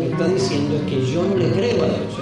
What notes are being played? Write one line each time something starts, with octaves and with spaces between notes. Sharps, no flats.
D#3 F#3
A2 C#3
A2 C#3
G#2
G#2
F#2
G#2
G#2
A2
G#2 B2
G#2
G#2
F#2
G#2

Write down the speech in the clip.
que está diciendo es que yo no le creo a Dios,